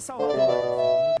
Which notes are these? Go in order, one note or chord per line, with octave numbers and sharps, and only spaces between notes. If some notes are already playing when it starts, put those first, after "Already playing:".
D3 C5
D5
C3 E5
B2 D5
B2
E5